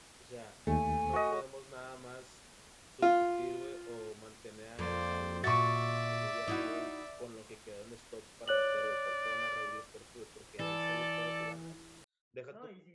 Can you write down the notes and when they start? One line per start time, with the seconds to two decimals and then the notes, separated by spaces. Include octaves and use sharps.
0.67 D#2 A3 G#5
1.13 F#4 D#5
3.02 F4
4.79 F2 A#3 C5 D5
5.44 A#2 F#4 D5 E5 C#6 A6
6.48 D#4 E4 F#4
8.48 C#5 D5 F#6 F#7
10.59 E3 A4 D5